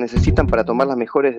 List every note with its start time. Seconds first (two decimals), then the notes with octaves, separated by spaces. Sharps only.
0.16 F2
0.27 F#2
0.38 F#2
0.48 F3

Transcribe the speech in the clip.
necesitan para tomar las mejores